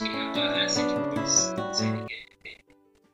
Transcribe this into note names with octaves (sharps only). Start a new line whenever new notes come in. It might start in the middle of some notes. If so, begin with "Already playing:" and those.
Already playing: A3 E4
C#4
B2 D4
F#3
B3 D4
C#3
C#3 E4
F#3
G3 F#4
A2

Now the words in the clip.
que reaparecem depois, sem ninguém.